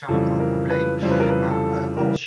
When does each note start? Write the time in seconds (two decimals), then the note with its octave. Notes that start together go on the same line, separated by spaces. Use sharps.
0.08 F2 C#3 E3 G3 A4
0.40 A#4
0.70 B4
1.02 F2 C#3 E3 G3 C5
1.11 B4
1.20 A#4
1.30 B4
1.50 A4
1.97 C#3 E3 G3 A#4